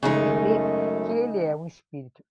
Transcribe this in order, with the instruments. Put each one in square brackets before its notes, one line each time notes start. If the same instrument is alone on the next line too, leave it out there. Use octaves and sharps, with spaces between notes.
[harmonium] F#2 A3 [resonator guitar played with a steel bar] C#3 G#3 D#4